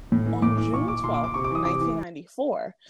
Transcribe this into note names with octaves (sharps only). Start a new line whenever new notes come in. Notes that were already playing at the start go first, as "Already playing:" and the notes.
A2
E3
A2 D6
E3 D6
A#2 C#6
D6
A#2 C6
D6
D6
C3 C#6
D6
E3 D#6
C3 D6
E3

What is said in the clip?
On June 12, 1994,